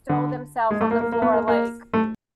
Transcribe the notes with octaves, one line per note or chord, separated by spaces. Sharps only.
D3
G#3
A3
A#3
A#3
A#3
B3
A#3
A#3
A3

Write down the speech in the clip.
throw themselves on the floor, like,